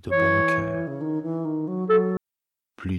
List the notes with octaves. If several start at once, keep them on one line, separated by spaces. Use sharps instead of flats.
E3 C#5
C#3
D#3
E3
D#3
F#3
F#3 A4